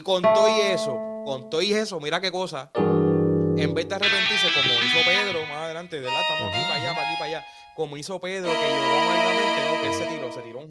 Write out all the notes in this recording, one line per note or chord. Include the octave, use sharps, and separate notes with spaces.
A3
G2 E3 F#4 G#4 A#4 D5
A3
G4
E4
G4
B3
D#5 A#5
F5 A#5
G#5
A#3 E4 D#5 B5 D7